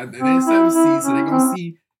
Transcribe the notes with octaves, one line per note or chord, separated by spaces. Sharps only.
C4
E4
E4
C#4
C4